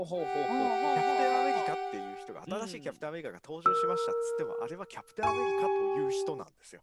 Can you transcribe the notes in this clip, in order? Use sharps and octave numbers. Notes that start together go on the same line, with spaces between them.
G4 F#5
A#4 E6
G4 G#5 C#6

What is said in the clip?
うほうほうほう。キャプテンアメリカっていう人が、うん新しいキャプテンアメリカが登場しましたっつっても、あれはキャプテンアメリカという人なんですよ。